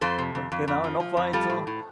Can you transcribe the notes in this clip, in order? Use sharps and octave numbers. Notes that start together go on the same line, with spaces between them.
F2 A4 C5
C3
F2
F2
F2
F3
F3
F2
G3 F4 A4
A2
A2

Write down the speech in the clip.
genau noch weiter,